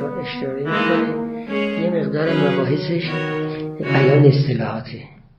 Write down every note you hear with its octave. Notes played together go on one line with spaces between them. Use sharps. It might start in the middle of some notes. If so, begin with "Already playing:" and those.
Already playing: B3
E3 G#3 A#3 D#4
G#3 C#4 G#4 C#5
F#3 C#4 G#4 B4
D#3 B3 F#4 A#4 C#5
C#3 E3 G#3 C#4 F#4 C#5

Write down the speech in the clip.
اشاره می‌کنه. یه مقدار مباحثش بیان اصطلاحاته